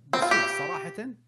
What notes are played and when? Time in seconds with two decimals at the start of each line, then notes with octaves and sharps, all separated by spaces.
0.13 C4
0.22 F4
0.31 G4